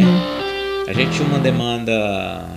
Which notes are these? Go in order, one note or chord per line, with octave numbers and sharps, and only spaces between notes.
D4 C5
G4
E3 G#3